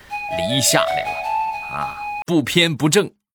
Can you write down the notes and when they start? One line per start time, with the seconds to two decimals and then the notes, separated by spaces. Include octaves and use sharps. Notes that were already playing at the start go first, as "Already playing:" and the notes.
0.11 G#5
0.30 E5
0.48 D5
0.68 E5
0.86 F#5
1.05 G#5
1.23 A5
1.52 G#5
1.80 G#5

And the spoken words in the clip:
梨下来了啊！不偏不正，